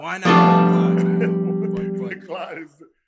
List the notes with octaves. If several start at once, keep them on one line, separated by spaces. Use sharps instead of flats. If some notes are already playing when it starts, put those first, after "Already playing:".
F3 G3 A3 B3 D4 F4